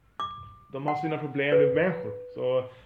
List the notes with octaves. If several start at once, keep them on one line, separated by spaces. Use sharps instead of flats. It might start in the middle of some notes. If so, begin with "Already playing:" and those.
D6
F#5
B4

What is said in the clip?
de har sina problem, med människor. Så